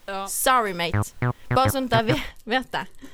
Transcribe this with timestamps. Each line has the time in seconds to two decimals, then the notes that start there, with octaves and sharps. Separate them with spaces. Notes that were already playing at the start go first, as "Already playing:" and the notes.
0.94 G#2
1.22 B2
1.51 B2
1.65 G#2
1.94 B2
2.09 C3